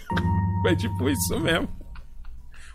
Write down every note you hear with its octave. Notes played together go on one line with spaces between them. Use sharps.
E2 G2 F3 A#5